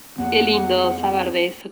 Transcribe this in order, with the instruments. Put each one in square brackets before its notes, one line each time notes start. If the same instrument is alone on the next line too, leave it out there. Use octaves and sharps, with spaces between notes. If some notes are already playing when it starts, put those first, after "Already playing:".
[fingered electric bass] F2 A#3 B3 [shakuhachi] F#5